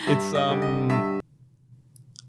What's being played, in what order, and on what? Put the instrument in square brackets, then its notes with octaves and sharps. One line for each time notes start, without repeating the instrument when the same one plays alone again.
[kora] G2 [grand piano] E5
[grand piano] D#5
[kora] D3 G3
[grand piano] D#5
[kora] G2 [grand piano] E5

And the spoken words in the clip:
It's um